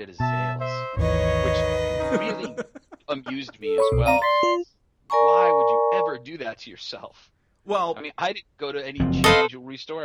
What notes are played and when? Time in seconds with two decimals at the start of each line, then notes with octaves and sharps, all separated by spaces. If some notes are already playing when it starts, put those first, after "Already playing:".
0.20 B2 E5 A5
0.59 C5 E5
0.97 G#1 D#2 D#3 E3 B4 C#5 D#5
2.00 C#4 D#4
3.63 A4
3.78 C#5 B5 C#6
3.92 C2 B2
4.06 C4 D5 F5 A#5 D#7
4.22 D5 C6 A6 B6
4.43 F4
5.10 A#4 D5 G#5 A#5 C#6
9.00 F#1 F3 C4
9.24 A4 B4 C5 D#5 F5